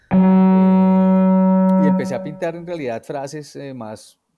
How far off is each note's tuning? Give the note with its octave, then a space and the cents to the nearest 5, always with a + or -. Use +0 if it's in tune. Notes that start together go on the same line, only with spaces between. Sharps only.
F#3 +30